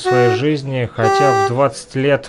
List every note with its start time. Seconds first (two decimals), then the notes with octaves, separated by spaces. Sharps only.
0.05 F#4
1.03 G4